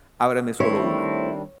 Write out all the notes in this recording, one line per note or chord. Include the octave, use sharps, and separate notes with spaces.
D#3 G3 A3 C4 D4 E4 C#5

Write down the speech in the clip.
Ábreme solo una.